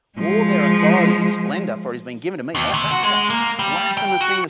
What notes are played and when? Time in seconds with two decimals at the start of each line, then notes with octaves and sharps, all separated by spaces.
0.19 F3 G#3
2.55 D#2
2.74 C3
2.91 F#4
3.03 G#3
3.30 A#3
3.59 G3
3.97 G5
4.21 F#4